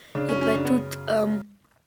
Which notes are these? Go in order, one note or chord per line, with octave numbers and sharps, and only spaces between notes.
C#3 D4
C#4
F#2
C#4
C#3 D4
B3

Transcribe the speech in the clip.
je pa tudi um,